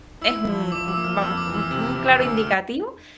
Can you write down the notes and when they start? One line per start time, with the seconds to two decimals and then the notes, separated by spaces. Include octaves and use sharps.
0.21 E4 E6
0.47 F3
0.72 F3 D6
0.88 E6
0.97 A#3
1.04 F6
1.21 F2 E6
1.37 D6
1.47 E3
1.54 E6
1.71 C3 E6
1.95 C3
2.20 D2 E6
2.37 F6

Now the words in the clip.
es un, un, claro indicativo